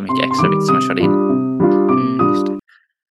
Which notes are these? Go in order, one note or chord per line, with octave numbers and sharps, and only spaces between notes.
C3 C6
C6
D#3 G3 D6
C3 D#6
G3 D4 F4
C3
G3 D4 F4
C3 D6
G3 D4 F4 D#6